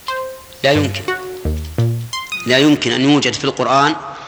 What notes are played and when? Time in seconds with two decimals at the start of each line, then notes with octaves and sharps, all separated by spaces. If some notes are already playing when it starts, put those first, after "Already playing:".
0.08 C5
0.75 G2
1.08 F#4
1.45 D#2
1.78 A#2
2.13 C6
2.32 D#6